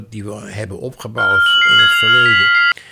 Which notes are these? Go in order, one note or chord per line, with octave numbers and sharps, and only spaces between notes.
F6
F6
F#7
C7
G#6
F7
F6
B6
B6
C7